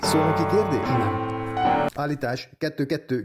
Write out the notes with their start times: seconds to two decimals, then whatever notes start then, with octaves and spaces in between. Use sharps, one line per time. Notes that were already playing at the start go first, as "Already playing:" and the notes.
0.03 G2 D#3 F#3 A3 A5
0.83 A2 A3 C4
1.57 F#5
1.65 D3 F#3 A#3 D4 G5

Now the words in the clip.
Szónoki kérdés? Nem. Állítás 2-2.